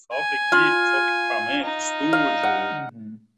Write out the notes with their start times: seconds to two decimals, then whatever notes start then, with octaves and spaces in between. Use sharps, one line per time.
0.14 G#5
0.52 F4
1.64 D#4
2.13 F5
2.43 F#5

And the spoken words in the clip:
Falta equipe, falta equipamento, estúdio. Uhum.